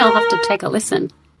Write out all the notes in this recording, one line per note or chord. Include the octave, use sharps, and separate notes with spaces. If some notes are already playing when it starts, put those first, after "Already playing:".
Already playing: A#4